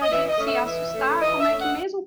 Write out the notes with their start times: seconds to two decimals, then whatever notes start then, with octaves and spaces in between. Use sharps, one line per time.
0.02 D#5
0.10 E3 E5
0.29 D#5
0.38 A3 C#4
0.47 E5
0.66 E3 E5
0.94 A3 C#4
1.21 E3 D#5
1.40 E5
1.49 A3 C#4
1.58 F#5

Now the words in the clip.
a gente se assustar, como é que mesmo